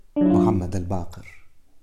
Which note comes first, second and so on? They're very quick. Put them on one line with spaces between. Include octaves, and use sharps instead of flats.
D4 F#3 E4 F4